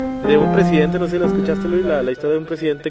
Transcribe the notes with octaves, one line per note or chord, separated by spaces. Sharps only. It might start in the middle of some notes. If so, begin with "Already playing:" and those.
Already playing: C4
G#3
F3
F3
G3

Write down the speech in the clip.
de un presidente, no sé si la escuchaste Luis, la, la historia de un presidente